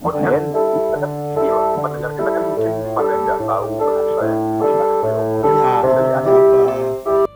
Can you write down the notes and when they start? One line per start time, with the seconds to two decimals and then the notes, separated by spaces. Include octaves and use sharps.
0.13 D3
0.54 G3 E4 A4
0.95 D3
1.35 G3 E4 A4
1.76 D3
2.17 G3 E4 A4
2.57 A2
2.98 G3 D4 A4
3.39 A2
3.80 G3 D4 A4
4.20 A2
4.61 G3 D4 A4
5.02 A2
5.42 G3 D4 A4
5.83 C3
6.24 G3 E4 G4
6.65 C3
7.06 G3 E4 G4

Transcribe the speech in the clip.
main gini loh, pendengar kita kan mungkin pada nggak tahu bahasa yang Mas Asli omongin. Iya, itu artinya apa?